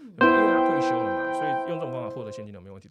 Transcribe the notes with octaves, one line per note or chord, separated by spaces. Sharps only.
B3 E4 C5 G5